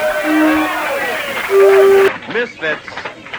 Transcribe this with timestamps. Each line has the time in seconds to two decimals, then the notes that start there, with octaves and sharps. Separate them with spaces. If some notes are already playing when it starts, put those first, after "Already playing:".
0.24 D#4
1.49 G4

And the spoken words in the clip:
Misfits